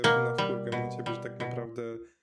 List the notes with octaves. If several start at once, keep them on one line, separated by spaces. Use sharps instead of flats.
B2 A#3
G3
B2
G3
B2